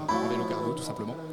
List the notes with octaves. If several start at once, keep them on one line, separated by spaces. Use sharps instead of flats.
F#3 A3 E4 B5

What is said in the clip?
en vélo cargo, tout simplement.